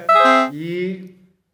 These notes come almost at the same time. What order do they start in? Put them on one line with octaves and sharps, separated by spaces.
E5 G#4 C5 C4